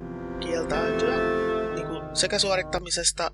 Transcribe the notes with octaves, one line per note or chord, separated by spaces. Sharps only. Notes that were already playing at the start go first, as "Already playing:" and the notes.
Already playing: E2 C3 F3
A3
E2 C3 D#3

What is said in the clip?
kieltäytyä niin kuin sekä suorittamisesta